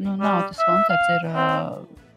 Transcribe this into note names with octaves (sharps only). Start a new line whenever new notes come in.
G3
E5
F5
C4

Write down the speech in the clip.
Nu, nav tas koncerts ir uh,